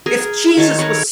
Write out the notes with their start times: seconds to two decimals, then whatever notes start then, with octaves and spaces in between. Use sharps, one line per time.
0.06 G#4 A#4
0.57 D#3 C#5 A5
0.79 A#4 B4 C#5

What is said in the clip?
If Jesus was